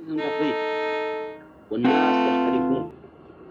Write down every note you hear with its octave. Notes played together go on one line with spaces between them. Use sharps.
D#4 A4
A3 C4 F4 B4 F#5